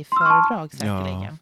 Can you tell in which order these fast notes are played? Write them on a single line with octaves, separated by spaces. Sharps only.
C6 E6 F6 C#6 A5